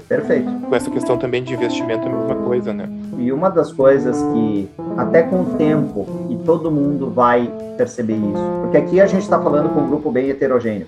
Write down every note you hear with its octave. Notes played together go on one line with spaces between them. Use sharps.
A3
B3
G#3
B3
C4
D4
E4
E4
E4
D4
C4
E4
E4
C4
A3
G#3
E3
D3
D3
D3
E3
E3
F3
G#3
A3
B3
C4
B3
A3
G#3
B3
D3
F3
E3
F3
A3
G#3
F3
F3
A3
G#3
F3
E3
E3
E3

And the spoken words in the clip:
Perfeito. Com essa questão também de investimento, é a mesma coisa, né? E uma das coisas que até com o tempo, e todo mundo vai perceber isso. Porque aqui a gente está falando com um grupo bem heterogêneo.